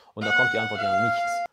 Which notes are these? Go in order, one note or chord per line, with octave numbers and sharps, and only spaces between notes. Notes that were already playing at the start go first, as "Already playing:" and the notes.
F#5
F5